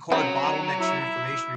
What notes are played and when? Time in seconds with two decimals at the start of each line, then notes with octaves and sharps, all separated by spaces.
0.12 C#3 F#3 C4 G4 A#5
0.78 E4 E5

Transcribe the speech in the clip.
card bottlenecks your information or